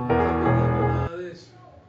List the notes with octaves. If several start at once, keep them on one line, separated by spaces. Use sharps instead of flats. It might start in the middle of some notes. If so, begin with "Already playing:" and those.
Already playing: B2
E2 A#4
G#4
A#4
E1 G#4
E1 G#4